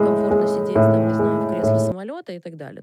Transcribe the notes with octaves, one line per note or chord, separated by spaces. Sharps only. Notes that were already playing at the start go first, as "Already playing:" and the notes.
Already playing: A2 G#3
G#3
A2
G#3
A2